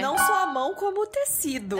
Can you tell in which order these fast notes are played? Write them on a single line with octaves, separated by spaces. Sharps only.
G#5 G5 F#6 C#6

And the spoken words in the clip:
Não só a mão, como o tecido.